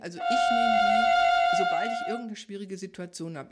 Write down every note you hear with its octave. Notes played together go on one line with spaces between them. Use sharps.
F5 F#5